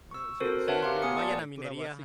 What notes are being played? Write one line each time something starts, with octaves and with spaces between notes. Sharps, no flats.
C#6 E6
C4 F#4 A4 A#4 C5
A#4 B4 C#5 E5 F#5 A5
G4 F5 F#5 A#5 C6
B3 G#5 D#6 C#7
D5 A5